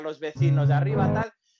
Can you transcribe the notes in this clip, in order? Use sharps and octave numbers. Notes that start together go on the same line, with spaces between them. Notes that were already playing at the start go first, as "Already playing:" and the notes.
C#3
G#1 G#2 D#3 G#3 B3